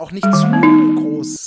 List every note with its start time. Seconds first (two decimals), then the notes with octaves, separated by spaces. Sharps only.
0.23 G3
0.33 D#3
0.43 A3
0.53 B3
0.63 D#4